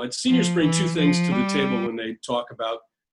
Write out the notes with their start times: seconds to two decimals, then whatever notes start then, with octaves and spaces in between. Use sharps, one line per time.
0.28 F3
0.62 E3
0.97 F3
1.31 G3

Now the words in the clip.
And seniors bring two things to the table when they talk about